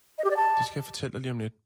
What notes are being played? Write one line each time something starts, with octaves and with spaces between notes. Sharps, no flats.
D#5
G4
D5
A5